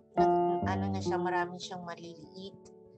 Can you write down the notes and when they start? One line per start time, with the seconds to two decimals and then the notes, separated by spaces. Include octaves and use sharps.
0.17 F3 F5
0.62 G2
1.06 F3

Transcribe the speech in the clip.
nag, ano na siya, marami siyang maliliit.